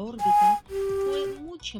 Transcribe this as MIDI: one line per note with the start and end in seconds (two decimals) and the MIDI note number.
0.20 0.51 80
0.70 1.28 67